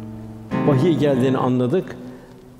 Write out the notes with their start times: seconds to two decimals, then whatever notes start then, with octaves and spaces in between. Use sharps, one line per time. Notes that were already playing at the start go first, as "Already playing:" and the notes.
Already playing: A2 A3 D#4
0.51 C3 D#3 F#3 A3
1.11 A#2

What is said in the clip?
Vahiy geldiğini anladık.